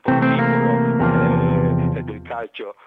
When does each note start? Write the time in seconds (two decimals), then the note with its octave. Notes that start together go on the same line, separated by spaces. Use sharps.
0.08 C3 E3 A3 C4
0.22 C4
0.39 A#3
0.99 E2 C3 F3 A#3